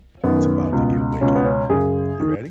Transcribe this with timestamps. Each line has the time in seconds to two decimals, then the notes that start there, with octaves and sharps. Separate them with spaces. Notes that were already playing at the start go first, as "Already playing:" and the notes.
0.24 F#2 D#3 B3
0.72 C#2 B2
1.21 C#2 B2 C#4
1.35 B3
1.45 C#4
1.69 F#2 C#3 G#4
2.20 D#3